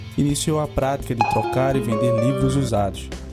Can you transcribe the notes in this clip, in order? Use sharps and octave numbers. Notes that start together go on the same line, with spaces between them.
G#5
F4
G#3
C#5
D5
G3
F#2